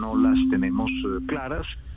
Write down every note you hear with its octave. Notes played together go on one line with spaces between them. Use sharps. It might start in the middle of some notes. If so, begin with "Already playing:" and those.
C4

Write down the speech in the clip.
no las tenemos claras